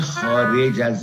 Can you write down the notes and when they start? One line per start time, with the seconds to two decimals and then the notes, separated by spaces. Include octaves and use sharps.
0.16 F4
0.22 F#4
0.28 C#5
0.34 B3